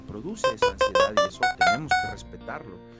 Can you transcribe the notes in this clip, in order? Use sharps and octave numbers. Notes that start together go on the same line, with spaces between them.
C5
B4
C5
C5
C#5
D5
F#5
F#5
F5
F#5